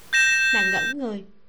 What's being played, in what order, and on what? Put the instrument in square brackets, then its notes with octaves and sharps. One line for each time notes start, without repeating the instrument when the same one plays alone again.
[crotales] G6 A#6 E7